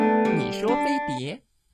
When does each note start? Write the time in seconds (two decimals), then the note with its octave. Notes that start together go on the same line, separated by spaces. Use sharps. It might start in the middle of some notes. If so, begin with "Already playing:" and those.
Already playing: A3 B3 D4
0.25 G3
0.68 D4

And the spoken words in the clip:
你说飞碟，